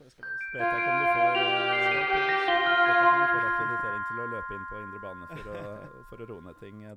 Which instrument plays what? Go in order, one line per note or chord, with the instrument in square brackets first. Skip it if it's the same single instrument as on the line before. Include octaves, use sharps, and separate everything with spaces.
[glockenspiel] G6
D7
[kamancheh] F4 [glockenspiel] G#6
[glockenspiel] D7
G#6
D7
[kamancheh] G4 [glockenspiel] F7
[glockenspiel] F6
C7
D#7
[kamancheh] G4 [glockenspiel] G6
[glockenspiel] A#6
[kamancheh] F4 [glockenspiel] G7
[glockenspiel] F6
G#6
C6
G#6